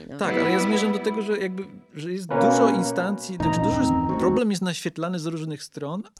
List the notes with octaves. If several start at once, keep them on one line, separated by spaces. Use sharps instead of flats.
G3 B3 E4
B2 A#3 C#4 B4
A#2 E3 A3 D#4 A#5
C#4
E2 C4
G2 D#3
A3 B3 C4 F#4